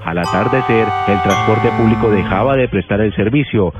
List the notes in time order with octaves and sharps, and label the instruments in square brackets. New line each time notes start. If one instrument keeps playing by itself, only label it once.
[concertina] G4 [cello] F#5 [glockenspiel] A5 C6 D#6
[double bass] A2 A3 [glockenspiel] C#6 D6 C7